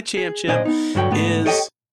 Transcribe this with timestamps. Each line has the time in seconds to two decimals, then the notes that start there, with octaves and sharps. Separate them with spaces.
0.17 G#4
0.47 B1 A#2 D4 C5 D#5 G#5
0.65 B3 D#4
0.95 G2 D3 F#3 F#4 D#5 G5
1.11 G#2 D3 A3 B3
1.45 G4 A4 C#5 D#5 F#5 G5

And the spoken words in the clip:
champ chimp is